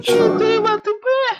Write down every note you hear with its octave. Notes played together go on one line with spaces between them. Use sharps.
A#1 B2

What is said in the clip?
Tem uma, tem,